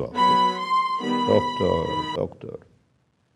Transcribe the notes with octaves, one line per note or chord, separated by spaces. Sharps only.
F#3 B3 B5
C6
D#3 G3 B3 B5
D#3 B5